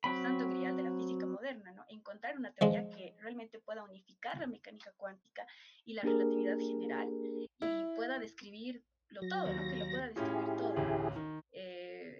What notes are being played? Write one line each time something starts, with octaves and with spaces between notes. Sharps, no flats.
F#3 C4 B5
F3 G#3 D4
A#3 D4 G4 G#4 A#4
E4
F#3 A#6
D#2
A2 C#4 E4 F4 G4 G#4
A1 D2
D#3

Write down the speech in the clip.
el santo grial de la física moderna, ¿no? Encontrar una teoría que realmente pueda unificar la mecánica cuántica y la relatividad general y pueda describirlo todo, ¿no? Que lo pueda describir todo. Eh,